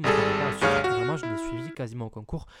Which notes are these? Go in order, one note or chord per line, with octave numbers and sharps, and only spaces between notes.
G#1 G3 G#4 A4
D2 G2 G#4 C#5 F5 F6
F#4
E4